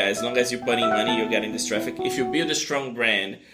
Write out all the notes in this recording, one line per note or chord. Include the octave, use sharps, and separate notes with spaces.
G4 E5
B3
B3 G5
F#5
G4 E5
F#5
B3 A5
E4
B3
E4
F#4
F#4